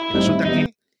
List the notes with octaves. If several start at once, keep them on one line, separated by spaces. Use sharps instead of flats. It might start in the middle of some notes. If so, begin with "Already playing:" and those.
Already playing: E4
A2 G3 C4 D#4
D#3 G3 B3 D#4